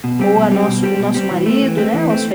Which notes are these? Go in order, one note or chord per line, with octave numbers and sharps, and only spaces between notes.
B2
G3 C4 G4
B2
G3 C4 G4
B2
G3 C4 G4
B2
G3 C4 G4
E3
A3 C4
E3
A3 C4
E3
A3 C4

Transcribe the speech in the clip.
ou a nosso, o nosso marido, né, ou a sua